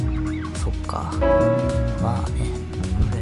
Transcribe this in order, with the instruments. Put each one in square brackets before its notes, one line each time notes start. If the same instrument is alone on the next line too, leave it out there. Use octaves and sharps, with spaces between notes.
[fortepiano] C#4 E4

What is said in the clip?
そっか。まあね。